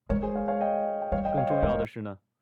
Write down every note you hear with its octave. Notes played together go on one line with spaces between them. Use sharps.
G#3 A#4 C#5
G#4 C5
C#5 F5
C#5 F5
D#5 G5
G5
G3 C#5 F5
D#5 G5
C#5 F5
C5 D#5
G#3 A#4 C#5